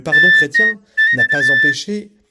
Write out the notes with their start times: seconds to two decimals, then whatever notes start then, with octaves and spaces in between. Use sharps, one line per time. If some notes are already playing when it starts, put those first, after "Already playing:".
0.12 A6
0.55 A#6
0.98 A6
1.07 A#6
1.18 A6
1.29 A6
1.35 G6
1.40 A6